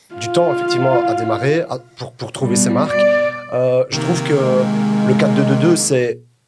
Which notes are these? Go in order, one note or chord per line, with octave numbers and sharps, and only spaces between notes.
F4 F5
B2 G3
D5
C3 D#3 A#3
G#3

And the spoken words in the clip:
du temps effectivement à démarrer, à- pour, pour trouver ses marques. Euh, je trouve que le 4-2-2-2, c'est